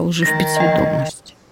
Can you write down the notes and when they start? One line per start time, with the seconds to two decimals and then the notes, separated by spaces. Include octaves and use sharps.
0.23 D#3 A#6
0.57 D#5 G5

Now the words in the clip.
вже в підсвідомості.